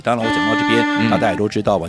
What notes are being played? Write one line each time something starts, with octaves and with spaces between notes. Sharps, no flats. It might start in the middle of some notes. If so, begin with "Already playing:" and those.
D4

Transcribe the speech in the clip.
当然，我讲到这边，大家也都知道吧？